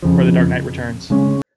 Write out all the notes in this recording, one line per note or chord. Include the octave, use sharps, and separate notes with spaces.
F2 C#3 F3
C#3 G#3 C#4